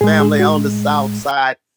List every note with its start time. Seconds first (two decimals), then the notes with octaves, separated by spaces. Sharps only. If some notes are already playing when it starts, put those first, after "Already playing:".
0.01 A2 G#3 G#4
0.20 G#4
0.39 F#4